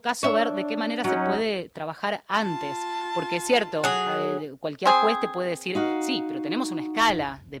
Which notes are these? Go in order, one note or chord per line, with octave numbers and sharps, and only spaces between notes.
D4 C#5 E5
F#3 C#4 D#4 F#5
F4 A5
F#3 G#4
C4 G#4
D#4 F#4 F5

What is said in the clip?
caso ver de qué manera se puede trabajar antes. Porque es cierto, eh, cualquier juez te puede decir, sí, pero tenemos una escala de